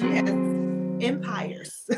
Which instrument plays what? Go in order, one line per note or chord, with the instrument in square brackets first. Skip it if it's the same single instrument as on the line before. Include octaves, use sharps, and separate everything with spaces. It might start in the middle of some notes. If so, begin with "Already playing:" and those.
[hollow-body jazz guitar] D#2 F#3 C4 F#4 G#4 C6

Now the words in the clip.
she has empires.